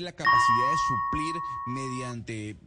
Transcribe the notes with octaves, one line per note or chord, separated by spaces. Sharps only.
B5 C#6 A#6